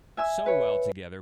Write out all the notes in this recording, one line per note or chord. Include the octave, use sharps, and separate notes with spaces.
E5 G#5 E6
B4 C#5